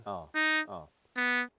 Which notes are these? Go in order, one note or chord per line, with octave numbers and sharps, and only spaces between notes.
D#4
B3